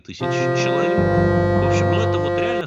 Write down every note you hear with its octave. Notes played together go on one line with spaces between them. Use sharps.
C3 F3
C3
G3
G3
G1
G1
G1
G1